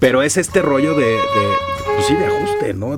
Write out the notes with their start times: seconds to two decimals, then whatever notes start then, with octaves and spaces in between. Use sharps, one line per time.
0.55 C#5
1.86 G#4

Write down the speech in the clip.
Pero es este rollo de, de pues sí, de ajuste, ¿no?